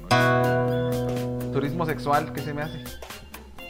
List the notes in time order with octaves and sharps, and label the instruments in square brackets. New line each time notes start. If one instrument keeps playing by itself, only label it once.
[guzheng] B2 E4 F#4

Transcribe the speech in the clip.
noche y me vine el domingo de la tarde. Turismo sexual, ¿qué se me hace?